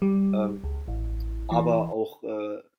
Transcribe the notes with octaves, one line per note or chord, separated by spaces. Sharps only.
G3
C#2
A1
E3